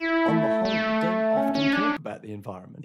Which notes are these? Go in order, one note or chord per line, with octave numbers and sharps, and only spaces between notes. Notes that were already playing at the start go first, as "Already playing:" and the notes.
Already playing: E4
A3
A3
C#4
C#4
D4